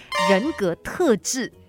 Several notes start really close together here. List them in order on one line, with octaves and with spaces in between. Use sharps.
C6 D5 A#5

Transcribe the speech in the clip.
人格特质